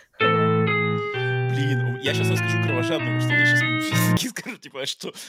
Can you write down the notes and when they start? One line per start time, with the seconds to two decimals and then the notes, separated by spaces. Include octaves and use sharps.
0.20 A2 E3 A4
0.67 G#4
1.14 B2 G4
2.06 A2 E3 F#4
2.37 F4
2.68 E4
2.99 B2 D#4
3.30 D4
3.61 D#4
3.91 A#2 F3 D#4